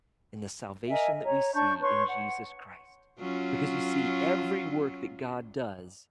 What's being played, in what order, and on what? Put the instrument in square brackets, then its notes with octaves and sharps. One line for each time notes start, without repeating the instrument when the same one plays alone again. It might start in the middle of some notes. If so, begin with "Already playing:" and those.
[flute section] A#4 D#5 E5 G#5
C#5 A#5
D4 A5 C#6 G6
B4 C#5 C6 C#6
F#5
[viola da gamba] F#3 C#4 F4